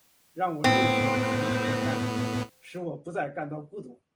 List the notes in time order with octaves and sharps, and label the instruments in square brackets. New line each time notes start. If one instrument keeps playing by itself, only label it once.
[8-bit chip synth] A2 B3 [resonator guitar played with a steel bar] C4